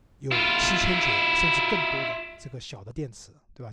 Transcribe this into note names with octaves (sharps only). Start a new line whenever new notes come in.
E4 F4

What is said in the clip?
有七千节甚至更多的这个小的电池，对吧？